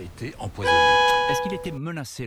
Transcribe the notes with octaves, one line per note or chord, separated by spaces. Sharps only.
B4 G#5